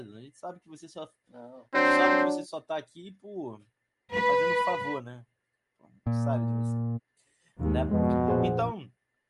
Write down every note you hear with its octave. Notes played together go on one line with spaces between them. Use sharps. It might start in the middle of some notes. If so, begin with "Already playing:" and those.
F#3 C4 D4 C5
B4
A#2
D#2 G#2 G#3
F2 B2 G#3
A#1 A#2 G#4 C5 F#5